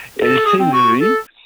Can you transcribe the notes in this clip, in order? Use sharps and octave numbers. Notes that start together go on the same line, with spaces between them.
A4
G#4
C4
F#4
A4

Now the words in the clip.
Elle s'est levée,